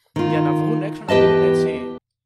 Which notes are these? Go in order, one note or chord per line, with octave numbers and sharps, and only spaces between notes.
D#3 F4
E2 G4 B4 D#5 A5